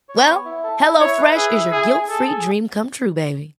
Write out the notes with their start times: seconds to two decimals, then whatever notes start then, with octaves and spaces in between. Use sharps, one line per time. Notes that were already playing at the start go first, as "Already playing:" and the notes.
0.09 C#5
0.27 B3
0.45 E4
0.64 A4
0.81 E4
0.99 E4 C#5
1.17 B4
1.35 G#4 E5
1.54 E4
1.72 G#4 G#5
1.90 G#4
2.08 G#4 A4
2.27 G#4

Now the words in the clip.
Well, HelloFresh is your guilt-free dream come true, baby.